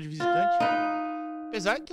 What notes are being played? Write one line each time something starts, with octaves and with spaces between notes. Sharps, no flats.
F4
D#4 B4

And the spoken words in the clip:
de visitante Apesar que